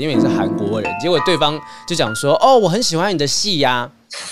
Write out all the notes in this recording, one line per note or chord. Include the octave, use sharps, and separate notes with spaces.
E3 F3 A3 C4 D#4 E4
F5 A5 D#7 E7
A5 B5 D6 D#6 A#6
F6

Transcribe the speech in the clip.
因为你是韩国人。”结果对方就讲说：“哦，我很喜欢你的戏呀。”